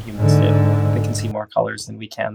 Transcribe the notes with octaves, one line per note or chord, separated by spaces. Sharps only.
G#2 D3